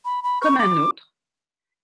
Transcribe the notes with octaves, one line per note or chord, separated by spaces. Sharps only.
B5
B5
C#6
D6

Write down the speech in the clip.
comme un autre,